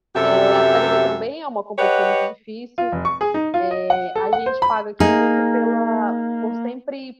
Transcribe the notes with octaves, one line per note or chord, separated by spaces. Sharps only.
F#2 C3 G4 A4 E5
G4 B4 C#5 D#5 F#5
F4
F1
C#6
G#4
D#4
F4
D#5
F#5
A4
F#5
C5
B5
A#3 D#4 G#4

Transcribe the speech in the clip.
É, a Série D também é uma competição muito difícil. É, a gente paga aqui muito pela por sempre